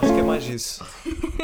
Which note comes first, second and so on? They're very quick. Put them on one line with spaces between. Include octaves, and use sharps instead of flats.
C#4 A3 F4